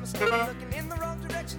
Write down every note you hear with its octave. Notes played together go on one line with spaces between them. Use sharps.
G#3
A#4
A#3